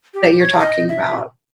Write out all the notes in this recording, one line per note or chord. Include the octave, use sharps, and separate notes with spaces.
G4
C#5
D#5
E5